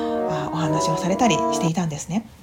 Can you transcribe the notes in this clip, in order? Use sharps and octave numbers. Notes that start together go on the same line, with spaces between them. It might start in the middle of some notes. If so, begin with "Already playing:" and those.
Already playing: A#3 D#4
F#3
G2
G2
F#3 E4
G2
A#3
A#3
D3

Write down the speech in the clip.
あお話をされたりしていたんですね。